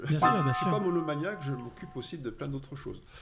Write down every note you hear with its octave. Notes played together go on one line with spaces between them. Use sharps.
F#5 C6 D#6 E6 A6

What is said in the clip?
Bien sûr, bien je suis sûr. pas monomaniaque, je m'occupe aussi de plein d'autres choses.